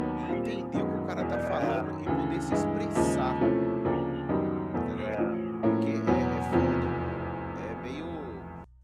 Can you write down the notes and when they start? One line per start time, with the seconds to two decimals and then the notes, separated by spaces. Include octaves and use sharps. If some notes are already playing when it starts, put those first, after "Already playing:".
Already playing: D#2 D#3 F#3 B3
0.29 A#2 G3 C4 F4
0.73 F#1 F#2 D#3 G#3 B3
1.18 E2 B2 G#3
1.62 F#2 D#3 F#3
2.06 D2 C#3 E3
2.51 G2 E3 G#3
2.96 D#2 C#3 F3 G#3
3.40 C3 F3 A3 C#4 E4
3.85 D2 C#3 F3 A#3 D4
4.29 F#2 D#3 G3 B3 D#4
4.74 E2 B2 F#3 A3
5.18 A1 A2 F3
5.63 A2 F3 A#3 C#4 E4
6.07 E2 B2 F#3 B3
6.52 F1 E2 C3 F3